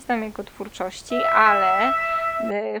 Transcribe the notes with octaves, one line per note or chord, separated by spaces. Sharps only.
E5